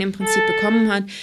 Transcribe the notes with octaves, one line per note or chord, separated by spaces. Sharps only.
A4 A5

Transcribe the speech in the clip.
im Prinzip bekommen hat,